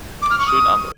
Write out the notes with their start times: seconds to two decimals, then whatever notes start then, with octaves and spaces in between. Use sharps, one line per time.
0.22 D6
0.30 F6
0.39 C#6
0.47 D#6